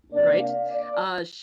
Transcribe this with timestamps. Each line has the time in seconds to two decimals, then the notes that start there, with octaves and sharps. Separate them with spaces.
0.12 C3 A#3 D4 D5
0.40 F5
0.70 D5